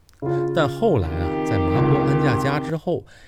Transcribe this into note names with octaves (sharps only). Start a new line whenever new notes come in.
C#3 F4
D#3 C4 G4
C#2